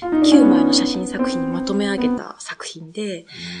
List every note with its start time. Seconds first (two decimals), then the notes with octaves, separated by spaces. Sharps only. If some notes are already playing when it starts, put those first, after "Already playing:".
0.02 F4
0.12 D#4
0.22 D4
0.32 C#4
0.41 B3
1.19 C4
1.98 B3